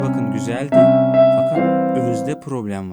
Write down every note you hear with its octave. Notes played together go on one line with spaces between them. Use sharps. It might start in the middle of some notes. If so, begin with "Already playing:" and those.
Already playing: C3 G3 C#4 C#5
C3 G3 C#4 E5
E5
E3 G3 C4 F5